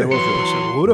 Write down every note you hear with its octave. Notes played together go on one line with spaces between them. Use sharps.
E3 F#3 B3 C6 C#7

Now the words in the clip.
negocios. Pues seguro.